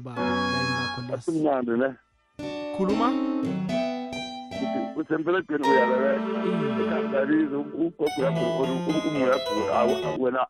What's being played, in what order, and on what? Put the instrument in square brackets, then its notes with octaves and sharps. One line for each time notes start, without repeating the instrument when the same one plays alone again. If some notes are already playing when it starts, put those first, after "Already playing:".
[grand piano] F#2 B3 [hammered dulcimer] C#4 [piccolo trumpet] G#5
[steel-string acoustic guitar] D4 F#4
C4 C#4 D#4 A4 C5
D#3 E3 F#3
B3 E5 F#5 G5
G5
A3 C4 D5 E5 G5
[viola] G3 A3 [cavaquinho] A#4 A#5
[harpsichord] F#5
A1
E3
F3
G#3
G#2
E5
B4
G2
A2
F#4
D#2